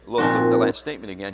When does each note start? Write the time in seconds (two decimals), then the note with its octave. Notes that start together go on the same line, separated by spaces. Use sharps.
0.18 A#2 F3 C4 D#4 F#4
0.39 F4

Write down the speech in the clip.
Look, look at that last statement again.